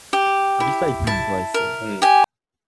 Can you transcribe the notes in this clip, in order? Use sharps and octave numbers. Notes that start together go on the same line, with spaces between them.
G4
E4
E4 A5
A#4
G4 G#5